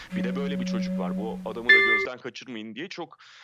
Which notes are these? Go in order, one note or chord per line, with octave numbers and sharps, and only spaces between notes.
F#3
G4 A6 C7